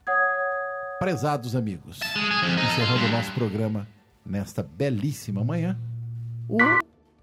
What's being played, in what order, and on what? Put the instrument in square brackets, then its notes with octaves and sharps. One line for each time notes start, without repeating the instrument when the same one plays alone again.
[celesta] C#5 F#5 D#6 G#6
[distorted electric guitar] A5
G#3
G#4
F2
D#4
A4
F4
G2
[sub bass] A#2
[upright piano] C6 D6 F#6 [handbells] B6